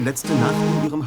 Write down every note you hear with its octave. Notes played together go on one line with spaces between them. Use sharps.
D#3 G#3